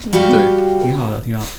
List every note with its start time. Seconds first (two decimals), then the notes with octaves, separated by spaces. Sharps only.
0.13 G3 F#4 G4 F5 G5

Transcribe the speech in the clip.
嗯，对，挺好的，挺好。